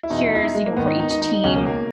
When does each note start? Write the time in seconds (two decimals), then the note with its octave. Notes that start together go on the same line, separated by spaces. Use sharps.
0.03 E4
0.10 E2 B2 D#4
0.19 E4
0.27 D#4
0.35 E4
0.43 D#4
0.55 G#3
0.66 A#3
0.77 G#2 D#3 B3
0.88 D#4
1.00 D#4
1.11 D#4
1.22 D#4
1.33 D#4
1.44 C#2 B2 C#4
1.56 A#3
1.67 A#3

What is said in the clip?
here's you know for each team